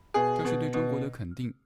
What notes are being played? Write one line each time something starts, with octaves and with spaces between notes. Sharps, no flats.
B2 G#4
B2
B2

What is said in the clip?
这是对中国的肯定。